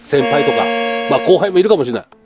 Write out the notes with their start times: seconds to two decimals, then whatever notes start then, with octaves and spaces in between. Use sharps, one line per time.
0.17 A#3 C#5